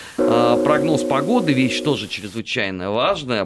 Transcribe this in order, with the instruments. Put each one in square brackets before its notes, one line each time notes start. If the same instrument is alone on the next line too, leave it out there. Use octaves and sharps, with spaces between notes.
[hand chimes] B3 D#4 F#4 A#4 C5 C#5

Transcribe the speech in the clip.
прогноз погоды, вещь тоже чрезвычайно важная.